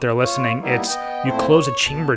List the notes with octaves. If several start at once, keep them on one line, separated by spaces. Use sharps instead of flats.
F4 C#5
G3 A#3 B3 D#4 E4
B3 D#5 G5
A#2 A3 C4 E4 C5
C#5
B2 A5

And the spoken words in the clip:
there listening, it's you close a chamber